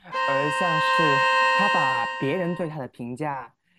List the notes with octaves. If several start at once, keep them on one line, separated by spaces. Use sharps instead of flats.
C5 A#5